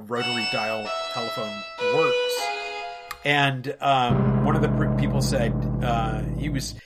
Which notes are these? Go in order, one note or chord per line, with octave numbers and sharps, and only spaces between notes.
F#5 E7
E5
B4
G#4 F5
A1 C3 G3 G#3